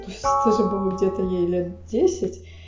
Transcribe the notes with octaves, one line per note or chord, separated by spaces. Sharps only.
C#5 G#5 C#6 E6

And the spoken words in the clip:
То есть это же было где-то ей лет 10.